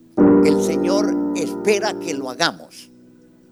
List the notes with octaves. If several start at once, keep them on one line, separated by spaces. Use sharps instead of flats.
A#1 G3 B3 A#4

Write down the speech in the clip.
El Señor espera que lo hagamos.